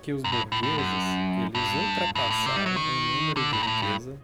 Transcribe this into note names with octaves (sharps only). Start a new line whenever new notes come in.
F#2
G2
A2
A2
F#2
G2
G2
A2
C3
G3
F#3
D#3
D3
G2
A#2
A2
G2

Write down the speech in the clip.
que os burgueses eles ultrapassaram o número de riqueza